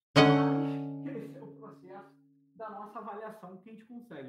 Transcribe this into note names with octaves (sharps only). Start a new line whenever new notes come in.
D3 C#4 D#5 F#5